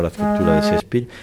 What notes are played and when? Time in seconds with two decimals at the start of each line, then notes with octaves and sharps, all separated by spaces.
0.17 G#3
0.40 G#3
0.62 G#3